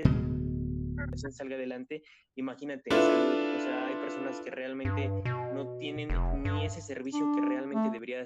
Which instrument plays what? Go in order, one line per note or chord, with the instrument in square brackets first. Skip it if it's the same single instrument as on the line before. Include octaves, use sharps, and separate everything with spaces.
[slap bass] D1 B2 G#3
[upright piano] D4 E4 F4 A4 B4
[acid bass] G2
B2
F1
G2
[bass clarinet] D4
A3